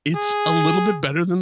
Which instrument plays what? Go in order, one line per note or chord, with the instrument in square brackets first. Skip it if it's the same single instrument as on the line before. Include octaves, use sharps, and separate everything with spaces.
[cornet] G#4